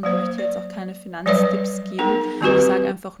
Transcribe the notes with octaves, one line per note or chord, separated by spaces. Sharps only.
F#3 A#3 C5
D5
F#3 G3 B4 C#5 D5 E5
B3 D#4 G#4 A#4
D#3 G3 C4 F#4 G4 B4